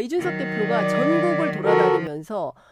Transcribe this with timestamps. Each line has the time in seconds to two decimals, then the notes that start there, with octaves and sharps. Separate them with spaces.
0.19 D#3 F#3
0.70 D5
1.65 D3 F3 F#4 A4 A#4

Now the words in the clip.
이준석 대표가 전국을 돌아다니면서